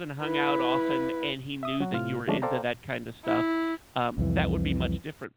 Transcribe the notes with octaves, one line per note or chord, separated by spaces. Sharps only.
E4 B4
E5 D#6
F#3 F#4
A2 C3 F4 F6
D3 F3 G#3 A3 C#4 D4
A4 C5 D5 F5 G5 A#5
E4
C2 F2 E3